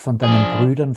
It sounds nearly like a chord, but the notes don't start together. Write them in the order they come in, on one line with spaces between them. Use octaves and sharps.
G#4 F3 D4